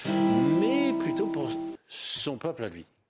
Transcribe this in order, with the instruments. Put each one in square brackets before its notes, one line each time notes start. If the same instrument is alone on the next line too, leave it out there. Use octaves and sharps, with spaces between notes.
[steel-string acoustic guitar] D#3 G3 C4 E4 D5 E5